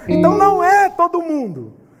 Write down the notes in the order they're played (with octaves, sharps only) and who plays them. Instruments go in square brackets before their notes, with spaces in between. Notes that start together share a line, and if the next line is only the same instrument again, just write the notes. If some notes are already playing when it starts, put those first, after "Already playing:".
[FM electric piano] G1 F3 D#4
G#4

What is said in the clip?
Então não é todo mundo.